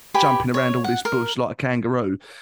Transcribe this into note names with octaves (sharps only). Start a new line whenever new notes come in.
G4 B4 G#5 B5
C#5
F#5
A#4